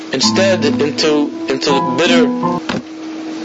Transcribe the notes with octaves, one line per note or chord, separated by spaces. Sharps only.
A2 A5 C6
B3
E4
E4
F3 G#5 B5
B3
F3 A5 C6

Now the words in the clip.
instead into into bitter